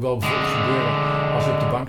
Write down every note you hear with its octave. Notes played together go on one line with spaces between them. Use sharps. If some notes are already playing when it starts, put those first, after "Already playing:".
D3 G#3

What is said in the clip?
wel bijvoorbeeld gebeuren als je op de bank